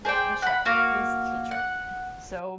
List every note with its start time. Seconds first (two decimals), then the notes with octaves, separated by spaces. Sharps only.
0.05 G#4 C5 D5 G5
0.42 F#5 B5
0.65 A#3 F#4 F5
1.51 F#5